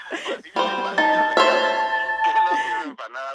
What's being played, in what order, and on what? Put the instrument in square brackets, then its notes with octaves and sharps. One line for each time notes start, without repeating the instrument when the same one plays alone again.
[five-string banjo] G3 C5
[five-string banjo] D#4 [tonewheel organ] A5
[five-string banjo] C5 C#5 E5